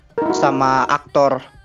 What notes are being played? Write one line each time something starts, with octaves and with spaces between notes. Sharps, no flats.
D#4 E4 F#4 A#4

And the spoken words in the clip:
Sama aktor